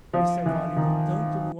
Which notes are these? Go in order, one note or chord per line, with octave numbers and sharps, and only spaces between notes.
F3
E3
D#3